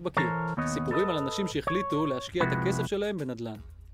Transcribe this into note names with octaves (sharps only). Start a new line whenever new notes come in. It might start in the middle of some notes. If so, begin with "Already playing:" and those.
E3 A4 A#4 C5 C#5
D#2 B3 C#5 D#5
A4 B4 D5 D#5
C#5
C3 F3 G#3 E4 F#4 B4